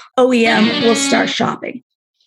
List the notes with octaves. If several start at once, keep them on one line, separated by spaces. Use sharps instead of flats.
D#4
F#3
A#3
D4
C#4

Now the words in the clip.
OEM will start shopping